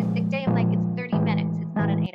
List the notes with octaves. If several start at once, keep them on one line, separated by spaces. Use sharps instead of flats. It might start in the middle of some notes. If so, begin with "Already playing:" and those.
Already playing: A#2 F3 G#3
A#2 F3 G#3
A2 E3 G#3
A2 E3 G#3